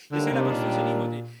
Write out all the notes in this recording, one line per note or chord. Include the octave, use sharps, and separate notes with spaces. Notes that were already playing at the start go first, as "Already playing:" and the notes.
D#2 D3 D#3 G3 A#3 D4
C3
A#2